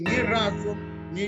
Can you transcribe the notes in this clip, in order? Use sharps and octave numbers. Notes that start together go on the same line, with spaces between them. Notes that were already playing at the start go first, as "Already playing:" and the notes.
E2 G#2 F#3 A6 A#6 E7